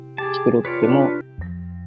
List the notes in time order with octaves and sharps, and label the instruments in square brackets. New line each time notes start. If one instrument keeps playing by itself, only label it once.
[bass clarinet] G4 [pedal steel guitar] G#4 A5
[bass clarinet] F4 [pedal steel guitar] B4 C#5 D5
[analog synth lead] D4
[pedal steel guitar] B4